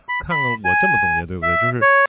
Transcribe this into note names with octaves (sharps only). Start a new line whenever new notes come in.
B5
B5
G#5
E5
C#5